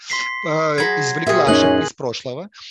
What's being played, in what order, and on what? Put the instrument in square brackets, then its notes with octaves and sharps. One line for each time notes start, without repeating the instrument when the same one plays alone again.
[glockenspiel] C6 B6 C7
[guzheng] F#3 B5 [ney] G#4 [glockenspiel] G#6 A#6
[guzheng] A#2 G#4 [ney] G4 [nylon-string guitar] E5
[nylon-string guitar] F#2 C#4 D#4 [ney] C#5 [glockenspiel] G#5 F#6 F#7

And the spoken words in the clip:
извлекла ошибки из прошлого.